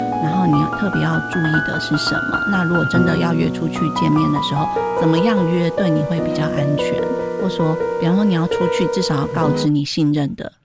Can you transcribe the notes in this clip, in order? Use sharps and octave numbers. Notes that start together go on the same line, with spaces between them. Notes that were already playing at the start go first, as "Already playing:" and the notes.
Already playing: A#2 G#3 B3 D4 F#5
G#5
G#5
D6
F6
F#6
F#6
G#6
G#6
F#6
F#6
F6
F6
F#6
F6
F6
F6
B2 F#3 B3 F6
D#6
B5
D6
B5
G#5
A#4
B4
B4
B4
D5
F3 B3 D#4 D#5
D#5
D5
B4
A#4
B4
A#4
B4
A#4
A#4
B4
D#3 G#3 B3 D#4 B4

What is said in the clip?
然后你要特别要注意的是什么？那如果真的要约出去见面的时候，怎么样约对你会比较安全？或说，比方说你要出去，至少要告知你信任的。